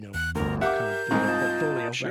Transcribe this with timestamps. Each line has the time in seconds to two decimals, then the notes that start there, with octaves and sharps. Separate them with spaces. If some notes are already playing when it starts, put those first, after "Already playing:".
0.14 E2 F#6
0.35 G1 D2 A#4
0.61 G4 A#4 E5 F#5 D6 G6
1.11 C2 G#2 C4 A#5 D#6
1.28 F4 D#5 A5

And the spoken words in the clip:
know, you know, kind of build a portfolio. Sure.